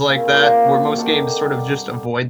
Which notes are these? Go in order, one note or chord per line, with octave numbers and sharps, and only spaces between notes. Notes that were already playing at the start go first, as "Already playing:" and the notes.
A#2 C#3 C4
A#3 F4 G4
F#4
D3 D#3 G4 A4
G3